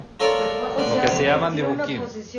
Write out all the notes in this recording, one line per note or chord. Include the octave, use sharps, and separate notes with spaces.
F4 A4 A#4 C#5 D5
D3 D5
F2 C3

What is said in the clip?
O Lo que se llaman dibuquín.